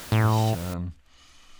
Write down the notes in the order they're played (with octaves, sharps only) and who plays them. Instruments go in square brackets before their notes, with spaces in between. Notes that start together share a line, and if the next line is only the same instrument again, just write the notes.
[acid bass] A2